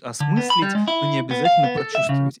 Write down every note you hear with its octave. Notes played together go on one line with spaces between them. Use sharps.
D3
B3
B5
G3
G#3
E4
B3
F5
B3
A4
E5
C#3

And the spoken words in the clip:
осмыслить, но не обязательно прочувствовать.